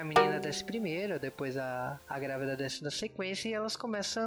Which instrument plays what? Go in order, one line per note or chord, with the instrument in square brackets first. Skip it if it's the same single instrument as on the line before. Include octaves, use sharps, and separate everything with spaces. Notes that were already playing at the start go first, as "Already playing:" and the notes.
[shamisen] G3 F#4 A#4